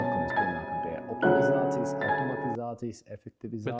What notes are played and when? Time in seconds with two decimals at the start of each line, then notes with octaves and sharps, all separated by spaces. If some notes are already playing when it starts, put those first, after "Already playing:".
Already playing: B2 F#3 C#4 G#5 A5 A6
0.30 A6
0.36 G#5 G#6
1.22 D2 C#3 F#3 A3 C#4 F#5 F#6
2.01 A6
2.08 G#5 G#6